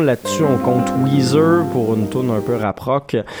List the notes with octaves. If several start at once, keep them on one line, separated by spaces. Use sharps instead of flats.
G2 C5
C4
G2 F4
C4
G#2 C4
F3
F3
F4
G2 G4
A#3
D#4
D#4
G4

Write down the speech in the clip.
Là-dessus, on compte Weezer pour une tune un peu rap rock,